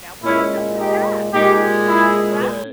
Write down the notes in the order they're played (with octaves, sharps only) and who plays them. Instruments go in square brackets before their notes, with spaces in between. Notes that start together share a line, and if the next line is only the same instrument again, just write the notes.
[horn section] A#2 G#3 C#4 E4
D#4 G4
A#2 G#3 D#4 G4
E4 G#4